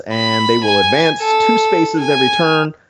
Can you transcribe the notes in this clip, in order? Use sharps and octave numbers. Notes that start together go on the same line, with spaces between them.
B5
G#5
A4
G#5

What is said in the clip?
and they will advance two spaces every turn.